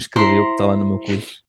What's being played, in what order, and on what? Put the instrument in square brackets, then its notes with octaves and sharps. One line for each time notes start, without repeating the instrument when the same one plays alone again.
[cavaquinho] E4 C5 A#5 C6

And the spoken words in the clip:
escreveu, que está lá no meu curso